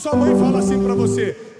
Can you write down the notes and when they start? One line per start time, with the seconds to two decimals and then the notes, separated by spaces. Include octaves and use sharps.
0.12 G2 B3 B4
0.26 G3 G4
0.40 E3 F#3 B3 F#4
0.54 G3 G4
0.67 B1 G3 G4
0.95 A2 E3 G3 B3